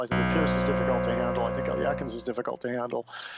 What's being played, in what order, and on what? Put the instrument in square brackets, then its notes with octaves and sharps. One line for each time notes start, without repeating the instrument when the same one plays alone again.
[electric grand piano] B1
[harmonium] C5 C#5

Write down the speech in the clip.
I think the Pirc is difficult to handle. I think Alekhine's is difficult to handle,